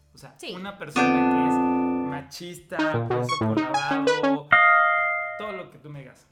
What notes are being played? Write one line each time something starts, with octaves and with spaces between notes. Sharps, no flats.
F2 B3 D4 G6
D#4
A#2
B2
C#6
A2
D#4
G#5
C#4
B4
C#4
D#5 F5